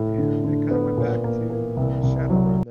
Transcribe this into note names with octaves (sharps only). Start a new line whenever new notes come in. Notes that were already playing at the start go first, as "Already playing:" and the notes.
Already playing: A2
D3
D3
B3
A#2
A#3
A#3
C2
C2
F#3